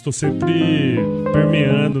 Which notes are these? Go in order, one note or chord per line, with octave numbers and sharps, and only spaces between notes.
G#2 F3 C4 D#4 G4
F4
G#2 F3 C4 D#4
F2 D#3 G#3 D4 B4
C5
F2 D#3 G#3 D4 D5
B2 G#3 C4